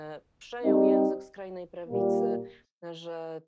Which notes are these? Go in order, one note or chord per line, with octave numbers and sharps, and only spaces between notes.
G3 C4 D#4
A#2 G3 A#3